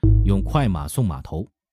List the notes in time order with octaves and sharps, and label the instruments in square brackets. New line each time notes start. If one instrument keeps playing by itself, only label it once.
[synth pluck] G#1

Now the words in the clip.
用快马送码头。”